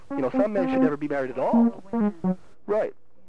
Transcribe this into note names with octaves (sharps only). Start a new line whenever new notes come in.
C#4
C4
C4
A#3
A#3
G#3
F#3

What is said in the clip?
You know, some men should never be married at all. Or women. Right.